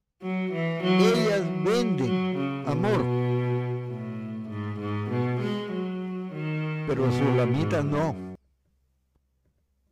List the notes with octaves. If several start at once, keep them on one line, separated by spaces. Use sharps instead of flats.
F#3
E3
F#3
E3
F#3
F#3
C#3
B2
A2
G#2
G#2
B2
G#3
F#3
D#3
B2
G#2
F#2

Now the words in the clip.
Ellas venden amor. Pero Sulamita no.